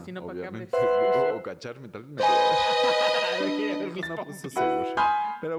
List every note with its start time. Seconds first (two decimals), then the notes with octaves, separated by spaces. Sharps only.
0.73 B4 C5 E5 F#5 C6
2.20 B4 C5 D#5 G#5
3.40 D4
4.03 A6
4.56 E4 F#4 B4 F#5
4.97 G#5 B5 C6 D#6 F6 G6